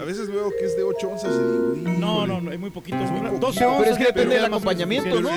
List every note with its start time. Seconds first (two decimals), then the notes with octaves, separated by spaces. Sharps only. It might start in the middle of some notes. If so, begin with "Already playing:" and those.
0.11 G4 G#4
0.50 A#4 C5
0.93 G#4 E5 A#5
1.25 A3 A#3 C4 F4 F#4 A#4
1.86 F3 F4 C#7
2.92 C3
3.57 E5 F#5
4.18 A#3 G#4
4.62 A3
4.98 A4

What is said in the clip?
a veces veo que es de 8 onzas y digo, No, híjole. no, no, es muy poquito. Es muy Una- poquito. 12 Pero onzas. es que depende del más acompañamiento. Pero, ¿no?